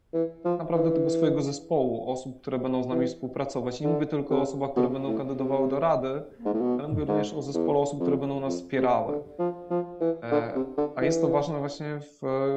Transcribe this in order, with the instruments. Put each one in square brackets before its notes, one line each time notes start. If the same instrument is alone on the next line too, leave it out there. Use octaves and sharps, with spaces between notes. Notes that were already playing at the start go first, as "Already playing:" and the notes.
[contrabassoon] E3
F3
E3
E3
D3
C3
B2
A2
C3
G#2
A2
B2
G#2
E2
F2
F2
C3
D3
F3
F3
E3
D3
C3
D3
E3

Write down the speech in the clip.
tak naprawdę tego swojego zespołu osób, które będą z nami współpracować. Nie mówię tylko o osobach, które będą kandydowały do rady, ale mówię również o zespole osób, które będą nas wspierały. E, a jest to ważne właśnie w,